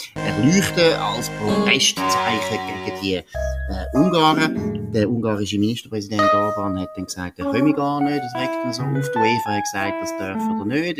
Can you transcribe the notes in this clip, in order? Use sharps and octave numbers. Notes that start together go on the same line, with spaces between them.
G#1 D#3 C5
C2 G#3 C#5
F#2
C2 D#5 E5 G#6
D#5 E5 G#5 C6 D6 D#6
F#3 A#3 C4 C#4 E4 G4
F2 A2 D3 F#3 G#3 A3
D#5
C#4
F#5
E4
C#3
B4
A5
G#5
E4
A3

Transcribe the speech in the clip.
erleuchten als Protestzeichen gegen die äh, Ungarn. Der ungarische Ministerpräsident Orban hat dann gesagt, er komme gar nicht, das regt ihn so auf. Die UEFA hat gesagt, das darf er nicht.